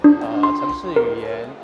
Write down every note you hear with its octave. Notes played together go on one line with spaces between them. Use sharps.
D4
C6
A#4